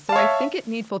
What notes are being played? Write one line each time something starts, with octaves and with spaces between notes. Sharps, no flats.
C#5 E5 F5 A5